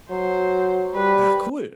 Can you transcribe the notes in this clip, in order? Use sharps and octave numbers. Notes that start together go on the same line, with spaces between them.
F#3 C5
G3 B4